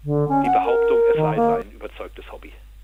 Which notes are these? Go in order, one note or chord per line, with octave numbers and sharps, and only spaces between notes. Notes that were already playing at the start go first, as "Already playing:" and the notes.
D3
C#4
F#5
A#4
D#3
A#3